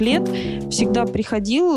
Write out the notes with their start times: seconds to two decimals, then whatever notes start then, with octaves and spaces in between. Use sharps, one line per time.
0.10 B2 G3 B3
0.44 C#2
0.78 B2 G3 B3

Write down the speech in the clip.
лет всегда приходил